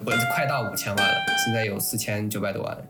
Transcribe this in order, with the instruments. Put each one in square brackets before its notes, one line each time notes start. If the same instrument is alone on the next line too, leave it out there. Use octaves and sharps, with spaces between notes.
[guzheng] F5
G5
G5